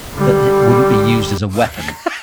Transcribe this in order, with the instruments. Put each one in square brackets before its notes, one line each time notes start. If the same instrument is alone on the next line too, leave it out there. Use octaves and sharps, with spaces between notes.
[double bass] D3 G3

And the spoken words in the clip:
that it wouldn't be used as a weapon.